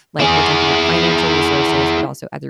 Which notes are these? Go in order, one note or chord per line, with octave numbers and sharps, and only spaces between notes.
E4 G#4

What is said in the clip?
Like we're talking about financial resources, but also other